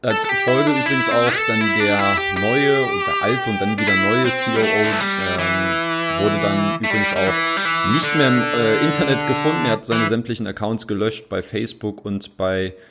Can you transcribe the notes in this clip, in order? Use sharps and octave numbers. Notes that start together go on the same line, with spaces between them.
A4
A4
G4
E4
D4
E4
C4
A4
E4
D4
E4
G4
G4
D4
E4
C4
G3
A3
D3
E3
G3
E3
A3
G3
G3
E3
G3
E3
D3
E3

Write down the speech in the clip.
Als Folge übrigens auch dann der neue oder alte und dann wieder neue COO ähm, wurde dann übrigens auch nicht mehr im äh, Internet gefunden. Er hat seine sämtlichen Accounts gelöscht bei Facebook und bei